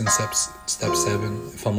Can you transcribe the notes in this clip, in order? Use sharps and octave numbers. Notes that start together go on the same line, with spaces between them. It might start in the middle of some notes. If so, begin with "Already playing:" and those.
D#5 F5 F#5 G#5 B5 C6
E2 F4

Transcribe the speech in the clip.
and step step seven? If I'm